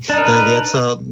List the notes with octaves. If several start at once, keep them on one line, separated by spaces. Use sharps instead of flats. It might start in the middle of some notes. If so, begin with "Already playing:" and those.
D4 D#4 A#4 B4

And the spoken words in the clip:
eh, věc, a